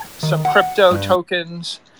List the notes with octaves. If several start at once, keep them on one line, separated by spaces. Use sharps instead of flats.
D#3
F#5
G2